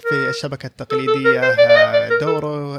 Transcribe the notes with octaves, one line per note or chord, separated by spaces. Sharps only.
A#4
A4
A4
A#4
C5
D5
D5
D#5
D5
A#4
A4